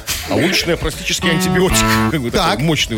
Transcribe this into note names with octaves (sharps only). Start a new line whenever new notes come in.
F#3
A2 A3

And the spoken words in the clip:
А уличная практически антибиотик, как бы так, такой мощный.